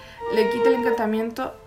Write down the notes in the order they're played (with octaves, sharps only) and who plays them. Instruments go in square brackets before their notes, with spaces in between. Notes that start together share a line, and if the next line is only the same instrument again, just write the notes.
[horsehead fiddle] A#4 A#5